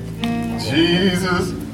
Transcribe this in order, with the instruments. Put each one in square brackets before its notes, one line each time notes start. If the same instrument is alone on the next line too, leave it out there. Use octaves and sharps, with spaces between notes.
[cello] A#3